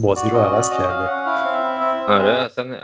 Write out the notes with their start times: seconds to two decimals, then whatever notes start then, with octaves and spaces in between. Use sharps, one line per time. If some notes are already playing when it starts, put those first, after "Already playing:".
0.16 F#4 D5
0.34 C#4 D#5
0.52 F#4 D5
0.70 C#4 D#5
0.89 C#4 F5
1.07 C#4 F#5
1.26 E4 F5
1.44 C4
1.53 E5
1.63 E4
1.81 C4 E5
1.99 C4
2.18 G#4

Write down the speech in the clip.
بازی رو عوض کرده. آره اصلا